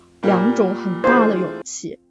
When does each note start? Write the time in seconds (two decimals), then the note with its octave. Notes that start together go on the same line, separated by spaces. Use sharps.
0.23 A#2 G3 A#3
1.04 E3 A3 D4 F4 G#4 C5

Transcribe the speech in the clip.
两种很大的勇气。